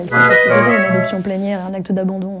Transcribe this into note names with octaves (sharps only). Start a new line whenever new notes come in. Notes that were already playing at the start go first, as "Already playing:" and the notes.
B2 A#3 G#4 B4
B4 D#5
A#2 A#3 A#4 C#5
D#5
C#5 E5
B2 G#3 C#5 E5